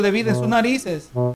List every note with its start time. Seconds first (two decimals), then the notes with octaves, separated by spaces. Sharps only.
0.20 B2
1.14 B2